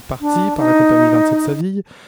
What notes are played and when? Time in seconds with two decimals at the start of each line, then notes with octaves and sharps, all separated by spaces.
0.21 D4
0.58 D#4